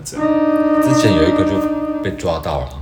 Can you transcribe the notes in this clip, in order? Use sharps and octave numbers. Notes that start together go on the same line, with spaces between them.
D4 D#4